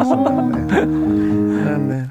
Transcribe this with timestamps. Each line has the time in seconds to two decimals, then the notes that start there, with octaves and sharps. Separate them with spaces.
0.17 C#4
0.28 D#3 D#4
0.54 D#2
0.79 D#3
1.06 G#2
1.30 G#2
1.57 D#3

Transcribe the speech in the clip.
있습니다. 네. 아, 네.